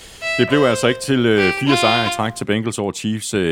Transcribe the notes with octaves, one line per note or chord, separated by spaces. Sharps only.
E5
C5
G4
F4